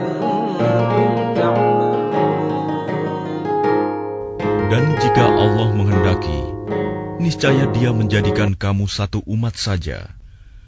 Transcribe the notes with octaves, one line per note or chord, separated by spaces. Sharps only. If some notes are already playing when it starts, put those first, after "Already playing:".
Already playing: C3 D#3 F#3
C#4
A#2 F3 C4
A#3
G#3
A#3
A#3
A#2 F3 A#3
G#3
C4
G#2 D#3 F#3 C#4
C4
C#4
D#4
G#2 D#3 F#3 D#4
D#4
F4
G#4
G#2 F3 A#4
G#2 F3 C5
A#4
A#4
A#4
G#4
G#2 F3 F#4
F4
F#4
G#2 F3 F#4
G#2 D#3 F#3
G#2 D#3 F#3 F4
G#2 F#3